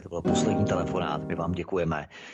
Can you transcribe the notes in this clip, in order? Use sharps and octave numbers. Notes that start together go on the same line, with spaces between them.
D#3 G3 A#3 C4 D#4 F#4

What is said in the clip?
To byl poslední telefonát. My vám děkujeme.